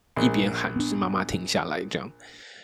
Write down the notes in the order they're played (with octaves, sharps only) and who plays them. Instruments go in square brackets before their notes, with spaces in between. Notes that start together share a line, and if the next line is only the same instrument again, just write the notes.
[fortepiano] A#1
[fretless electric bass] B3 D4